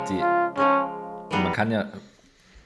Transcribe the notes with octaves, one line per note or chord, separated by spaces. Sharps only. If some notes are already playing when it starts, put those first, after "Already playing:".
Already playing: C#3 F3 G#3
F4
C#3 F3 G#3 C#4
E3 G3 B3 D#4 G#4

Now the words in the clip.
Die, man kann ja